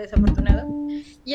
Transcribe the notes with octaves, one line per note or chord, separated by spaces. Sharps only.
G#3
D#4
C#4
D4